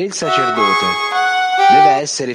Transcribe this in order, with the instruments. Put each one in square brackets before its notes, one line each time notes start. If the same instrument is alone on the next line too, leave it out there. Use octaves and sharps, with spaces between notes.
[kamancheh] F#4 E5
G#4 C#6
F#5
G4